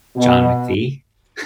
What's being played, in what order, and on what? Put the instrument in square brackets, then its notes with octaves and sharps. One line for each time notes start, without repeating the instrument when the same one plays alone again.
[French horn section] B2